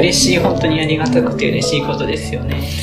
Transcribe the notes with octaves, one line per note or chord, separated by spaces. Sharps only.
C4
B4
E5
A6
D3
B3
C#5
G4
E3
D#6
A5
G#4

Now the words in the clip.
嬉しい、本当にありがたくて嬉しいことですよね。